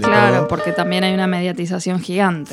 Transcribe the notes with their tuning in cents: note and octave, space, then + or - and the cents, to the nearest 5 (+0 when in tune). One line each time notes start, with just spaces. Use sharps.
B3 +0 A#4 -5 D5 +0
A4 -45 D#5 -45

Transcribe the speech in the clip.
de Claro, todo. porque también hay una mediatización gigante.